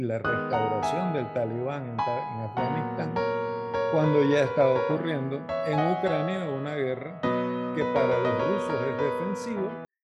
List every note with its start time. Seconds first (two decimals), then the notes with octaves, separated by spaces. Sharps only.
0.24 D#3 G#3 B3 D#6 F#6
0.53 F#5 A#5
0.82 E5 G#5
1.99 G#5 B5
2.57 A#2 F#3 B3 F#5 A#5
3.16 A#4 C#5
3.74 A#4 C#5
4.04 B4
4.32 A#4
4.46 B4
4.61 B4
4.75 A#4 C#5
4.90 E3 B3
5.49 C#5 E5
5.73 G#5
5.78 D#5 F#5
6.06 C#5 E5
7.23 B2 F#3 B3 B4 D#5
7.81 B4
7.96 A#4 C#5
8.11 B4
8.25 B4 D#5
8.39 A#4 C#5
8.69 A#4 C#5
8.99 B4
9.56 E3 B3